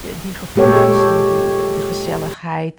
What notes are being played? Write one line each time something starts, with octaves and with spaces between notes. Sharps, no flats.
A#2 G#3 G4 A4 C#5